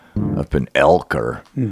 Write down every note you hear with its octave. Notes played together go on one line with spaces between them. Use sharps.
E2 G#2 D3 F3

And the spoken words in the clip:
up in Elk or